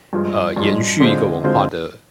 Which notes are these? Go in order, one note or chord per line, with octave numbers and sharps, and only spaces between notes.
G2 F3 G#3
G2 F3 G#3
D3 G#3 C4 F4 C5
D3 G#3 C4 F4 C5